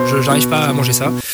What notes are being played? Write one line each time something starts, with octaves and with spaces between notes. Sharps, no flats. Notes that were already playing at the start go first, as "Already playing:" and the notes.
Already playing: B2 C5
B2
B2
B2